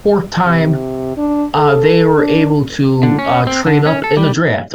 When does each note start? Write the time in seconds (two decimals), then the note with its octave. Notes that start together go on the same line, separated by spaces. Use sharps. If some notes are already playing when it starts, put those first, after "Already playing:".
0.47 C3
1.17 D4
1.55 A4
2.17 D4
3.03 D3
3.19 C#4
3.47 C4
3.67 D3
3.87 C#4
4.04 A4
4.17 G3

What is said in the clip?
fourth time uh, they were able to uh, trade up in the draft.